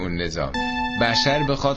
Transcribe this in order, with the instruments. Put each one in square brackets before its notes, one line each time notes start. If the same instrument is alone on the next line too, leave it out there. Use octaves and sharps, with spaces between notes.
[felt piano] B3 B4 [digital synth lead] A5